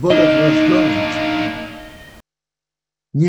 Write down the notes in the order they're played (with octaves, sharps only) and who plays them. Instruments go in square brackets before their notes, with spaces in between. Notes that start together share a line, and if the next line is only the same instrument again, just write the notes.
[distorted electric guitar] A#3 D4 [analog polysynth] D#4 [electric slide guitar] D#5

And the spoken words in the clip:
водах раздора не